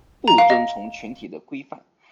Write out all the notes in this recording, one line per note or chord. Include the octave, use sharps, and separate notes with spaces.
A#5
F5
D#5